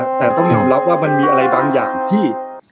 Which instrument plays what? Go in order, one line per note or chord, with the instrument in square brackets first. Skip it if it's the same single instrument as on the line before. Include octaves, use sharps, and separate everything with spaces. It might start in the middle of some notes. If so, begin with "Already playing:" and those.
Already playing: [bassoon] C4
[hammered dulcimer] G#4
A4
G#4
[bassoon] C4 [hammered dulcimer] G4
[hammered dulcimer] F#4
F4
E4
D#4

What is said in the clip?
แต่ต้องยอมรับว่ามันมีอะไรบางอย่างที่